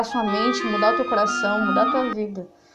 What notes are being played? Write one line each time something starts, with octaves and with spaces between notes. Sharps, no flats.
G#5
G4 D#6
D6
F4 D#6
D#6
B3 F6
C4 D#6
D6
D4
D#4 D#6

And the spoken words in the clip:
a sua mente, mudar o teu coração, mudar a tua vida.